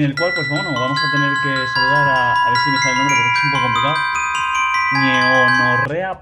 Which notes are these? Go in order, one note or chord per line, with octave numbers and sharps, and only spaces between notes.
F6 B6
F6
F6
C6
F6 G#6
C6
F6
F6
B5 G#6
B5
B5
B5
F6 B6
F6
C7
B5
D7
B5
G6
C6
D#6
G6
D#6 D#7
C6 F7
C6 D7
C6 B6
G#5 G#6
C6
G#6
C6
G6
C6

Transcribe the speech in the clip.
el cual, pues bueno, vamos a tener que saludar a, a ver si me sale el nombre porque es un poco complicado. Ñeonorrea